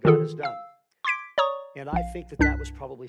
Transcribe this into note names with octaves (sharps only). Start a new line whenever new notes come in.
D#3 E3 F4 G#4 A4
F5 E6
C6 D6 G#6 B6 D7
C#5 D5 A#5 C#6 D#6
A#1 F5
C2 G2 D4 F#6 B6